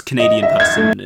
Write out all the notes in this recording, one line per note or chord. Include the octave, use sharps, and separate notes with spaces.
D#5
E5
G#6
A3